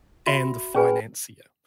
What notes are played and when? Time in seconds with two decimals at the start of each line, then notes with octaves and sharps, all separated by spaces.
0.27 F#4 E5 B5
0.74 C#4 G#4 B4 G#5 B5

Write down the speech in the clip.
and the financier.